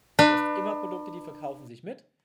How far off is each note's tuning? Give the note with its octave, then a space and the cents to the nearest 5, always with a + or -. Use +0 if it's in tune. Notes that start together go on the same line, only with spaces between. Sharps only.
D4 +35 B4 +0